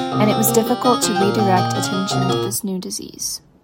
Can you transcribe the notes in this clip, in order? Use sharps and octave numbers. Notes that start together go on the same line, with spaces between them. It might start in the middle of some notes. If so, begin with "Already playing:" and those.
Already playing: C4 F4
C2
C4
A#3
G3
C#4 D#5
C#5
F3 C5
G5
A#2 F5
A#2 G5
G#3 G5
C#4
F5
G#3
C2 F5
A#5
A#2 G#5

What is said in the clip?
and it was difficult to redirect attention to this new disease.